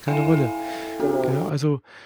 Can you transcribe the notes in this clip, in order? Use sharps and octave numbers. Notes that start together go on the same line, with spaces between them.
E4 A4 E5 F5 G5 G#5
B3 D4 F#4 A4